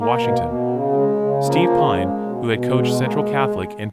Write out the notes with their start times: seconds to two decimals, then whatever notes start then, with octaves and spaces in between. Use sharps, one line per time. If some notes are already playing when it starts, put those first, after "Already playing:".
Already playing: A#3
0.15 B2
0.40 B2
0.67 C#3
0.92 G#3
1.18 C#3
1.44 F3 A#3
1.69 C#3
1.95 G#3
2.21 B2
2.46 B2
2.72 G#3
2.97 G#3 A#3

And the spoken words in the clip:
Washington. Steve Pyne, who had coached Central Catholic in